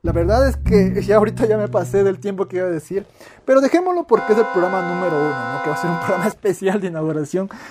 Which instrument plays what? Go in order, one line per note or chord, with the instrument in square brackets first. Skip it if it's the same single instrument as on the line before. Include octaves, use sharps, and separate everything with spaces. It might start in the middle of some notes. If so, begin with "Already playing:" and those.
[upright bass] C#2 A#2
[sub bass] B2 [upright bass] F#3 B3
[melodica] C4 B4 F5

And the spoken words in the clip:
La verdad es que ya ahorita ya me pasé del tiempo que iba a decir. Pero dejémoslo porque es el programa número uno, ¿no? Que va a ser un programa especial de inauguración.